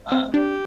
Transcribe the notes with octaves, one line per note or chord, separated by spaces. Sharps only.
C4
D4 G4